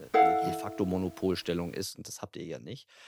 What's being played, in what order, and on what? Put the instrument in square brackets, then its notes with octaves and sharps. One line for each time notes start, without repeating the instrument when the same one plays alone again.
[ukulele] E4 A4 F5 F#5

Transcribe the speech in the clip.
eine ja. de facto Monopolstellung ist und das habt ihr ja nicht.